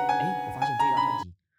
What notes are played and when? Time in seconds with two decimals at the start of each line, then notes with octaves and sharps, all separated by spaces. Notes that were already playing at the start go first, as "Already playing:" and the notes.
Already playing: B4 F#5 A#5
0.09 G#5
0.62 G#5
0.79 A#5
0.97 B5